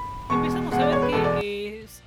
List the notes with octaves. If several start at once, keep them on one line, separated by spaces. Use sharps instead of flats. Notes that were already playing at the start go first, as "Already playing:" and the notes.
Already playing: B5
E2 B2 G#3 C#6
E2 B2 G#3 F#5
D5
C#5
B4
E2 B2 G#3 A4
D5